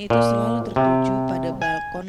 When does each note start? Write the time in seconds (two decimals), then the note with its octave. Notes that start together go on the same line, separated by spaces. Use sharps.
0.10 A#2
0.76 C3
1.62 G#5